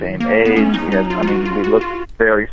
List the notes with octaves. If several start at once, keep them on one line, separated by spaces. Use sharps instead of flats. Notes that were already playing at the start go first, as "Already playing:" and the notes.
A#3
B3
C#4
D#4
D#4
F4
F4
F#4
F4
F#4
F4